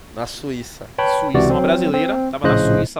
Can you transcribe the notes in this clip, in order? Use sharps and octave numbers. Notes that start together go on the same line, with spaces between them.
B4 C#5 G5 A5 B5
C#2 C3 E3 F#4 D5
F#3 C4
C4
A#1 A2 C#3 C5 D#5 F#6